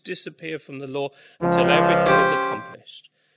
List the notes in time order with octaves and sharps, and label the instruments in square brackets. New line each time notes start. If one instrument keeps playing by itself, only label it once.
[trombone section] C#2 F3
[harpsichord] C#4 G4 C5